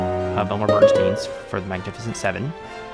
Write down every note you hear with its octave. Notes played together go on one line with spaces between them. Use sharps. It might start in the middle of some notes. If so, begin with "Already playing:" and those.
Already playing: F#2 F#3 D#5
D#5
C#5
B4